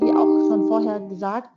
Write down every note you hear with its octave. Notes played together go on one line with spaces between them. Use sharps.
D#4 G4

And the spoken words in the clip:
wie auch schon vorher gesagt,